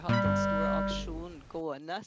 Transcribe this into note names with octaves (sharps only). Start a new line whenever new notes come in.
A#2 G3 B5
G1